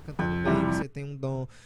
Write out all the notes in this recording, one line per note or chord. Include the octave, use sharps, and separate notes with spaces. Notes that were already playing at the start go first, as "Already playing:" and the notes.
F2
C3 E3 G3